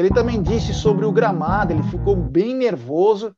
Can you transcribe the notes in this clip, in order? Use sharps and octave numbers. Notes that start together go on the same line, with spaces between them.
B1 E2
A1 D2 G2 E3
D#3 F3 F#3 C#4
E1 A1 E3 G#3
A#2 E3 G3 G#3
A#1 A#2 D#3